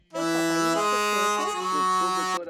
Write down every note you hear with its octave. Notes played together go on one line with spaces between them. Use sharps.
E3 E4
G#3 G#4
F#4
G#4
F#3 F#4